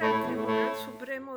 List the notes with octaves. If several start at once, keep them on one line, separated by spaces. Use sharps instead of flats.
A2
A2
E2
A2
A2